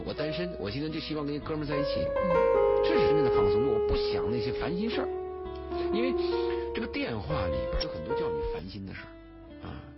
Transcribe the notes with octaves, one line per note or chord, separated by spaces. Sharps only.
D#5
C5
C#5
C#5
C#5
C5
C5
A#4
G#4
G#4
G#4
F#4
F4
F4
F#4
A#4
C5
A#4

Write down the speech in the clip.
我单身，我今天就希望跟一哥们在一起。嗯，这是真正的放松，就我不想那些烦心事儿。因为这个电话里边有很多叫你烦心的事儿啊，